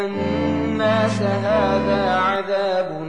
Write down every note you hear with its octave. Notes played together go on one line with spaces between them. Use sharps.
F2 D3 A3 D4 A4 C5
A2 G3 C4 C5 E5
E2 D3 A3 C4 B4 D5